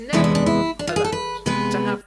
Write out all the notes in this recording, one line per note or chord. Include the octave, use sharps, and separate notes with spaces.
E2 C3 G#3 B3 D4 E4
E4
D4
E4
D4
F4
G#4
A4
B4
C3 G#3 B3 B4